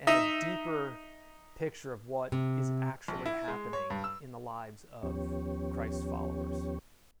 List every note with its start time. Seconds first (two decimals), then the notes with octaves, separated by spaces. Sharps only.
0.07 D#4 E5
2.32 C3
3.08 A#1
3.26 E4
3.48 G#3
3.73 C#5
3.90 G2
4.04 E6
5.03 D#2 F3 B3 C#4 G4 C#5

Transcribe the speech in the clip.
and a deeper picture of what is actually happening in the lives of Christ's followers.